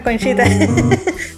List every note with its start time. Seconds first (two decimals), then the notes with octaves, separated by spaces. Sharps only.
0.22 G3 G#4
0.45 G2
0.68 B2 D3 A#3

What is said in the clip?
conchitas.